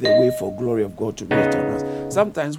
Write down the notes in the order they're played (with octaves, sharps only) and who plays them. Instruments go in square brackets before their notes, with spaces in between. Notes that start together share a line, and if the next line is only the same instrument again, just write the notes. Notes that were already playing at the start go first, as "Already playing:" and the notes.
[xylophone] D#5
[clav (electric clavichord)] C#3 B3 D#4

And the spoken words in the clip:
the way for glory of God to rest on us. Sometimes